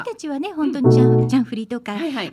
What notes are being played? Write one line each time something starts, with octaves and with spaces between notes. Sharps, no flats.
B2 A3 D#4 F#4